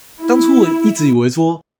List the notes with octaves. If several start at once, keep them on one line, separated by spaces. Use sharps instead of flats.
E4